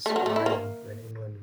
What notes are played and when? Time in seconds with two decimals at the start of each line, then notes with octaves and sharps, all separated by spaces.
0.06 A3
0.16 F#3
0.26 A3
0.36 E4
0.46 A#3